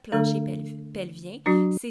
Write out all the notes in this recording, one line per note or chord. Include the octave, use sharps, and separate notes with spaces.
D3 A3 D4 A4
F#3 D4 F#4